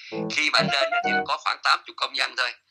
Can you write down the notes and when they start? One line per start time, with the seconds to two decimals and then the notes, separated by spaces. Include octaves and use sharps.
0.11 A2 E3 G#3
0.57 F#2 D#3 G3 E5
0.69 F5
0.81 E5
0.92 F5
1.04 F#2 D#3 G3 F#5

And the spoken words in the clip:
Khi mà anh lên á, thì nó có khoảng 80 công nhân thôi.